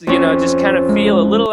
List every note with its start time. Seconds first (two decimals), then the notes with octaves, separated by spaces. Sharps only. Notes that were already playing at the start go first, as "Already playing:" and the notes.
0.07 F2 C#4
0.89 G#3